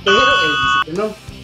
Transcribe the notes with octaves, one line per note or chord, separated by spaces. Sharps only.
C#6 D#6 F#6 E7 F#7 G7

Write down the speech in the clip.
pero él dice que no.